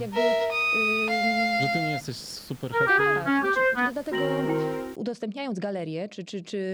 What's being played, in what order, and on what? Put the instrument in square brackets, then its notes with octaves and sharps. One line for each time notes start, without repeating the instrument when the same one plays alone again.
[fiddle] A#4 E5
D#6
F5
[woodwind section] A#4
G4
G#4
C#4
G4
C5
B3
[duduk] D#3 [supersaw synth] C4 A#4 [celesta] F#4 A#6 F#7
[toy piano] E4 G5